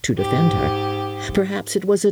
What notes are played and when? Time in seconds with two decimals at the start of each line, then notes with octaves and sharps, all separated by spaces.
0.15 G#2 G4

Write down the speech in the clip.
to defend her. Perhaps it was a